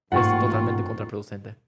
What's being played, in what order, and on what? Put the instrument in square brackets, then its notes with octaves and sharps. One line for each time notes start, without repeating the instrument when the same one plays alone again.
[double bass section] A1 A#3 [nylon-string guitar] G#2 [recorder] F4 [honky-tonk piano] F#5 G5 C#6